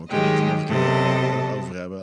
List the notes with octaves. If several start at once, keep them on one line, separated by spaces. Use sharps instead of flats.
D#3 F#3 G#3 G4 D#5
C3 F#3 B3 A4 D#5 A5